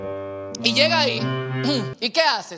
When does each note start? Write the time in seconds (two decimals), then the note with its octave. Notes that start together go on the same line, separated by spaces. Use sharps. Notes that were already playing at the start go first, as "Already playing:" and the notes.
Already playing: G2
0.55 A#2
1.17 C3
1.48 C3